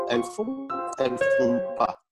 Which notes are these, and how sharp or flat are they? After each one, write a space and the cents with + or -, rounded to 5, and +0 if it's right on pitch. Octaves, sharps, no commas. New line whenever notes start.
C#6 +0
E6 +10
C#5 -25